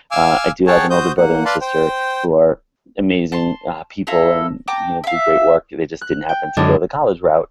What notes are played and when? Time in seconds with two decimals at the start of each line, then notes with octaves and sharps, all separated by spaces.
0.11 F5 G#5 D6 E6 F6
0.67 G#4 C#5 F#5 G5 A5
0.90 F#4 C5 D#6 G6
1.17 A#3 F#5
1.45 B4 D5 F5 A5 B5 C6
1.61 C5 G5
3.32 A5 C6
4.07 E4 F4 A4 A#4
4.68 G5 A5 A#5 D6
5.04 E5 F5
6.01 F#6
6.29 G5
6.57 F#2 D3 G#3 D4